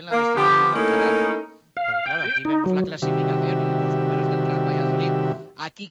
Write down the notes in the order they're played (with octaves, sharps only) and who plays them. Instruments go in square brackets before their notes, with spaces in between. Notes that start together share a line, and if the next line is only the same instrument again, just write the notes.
[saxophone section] A#3
D3 F3 B3 G4
A3 A#3 C#4 D#4 E4 A4
[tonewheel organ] F5
G5
D#4
F#3
[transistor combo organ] C3 D#3 G3 F#4 G4 E5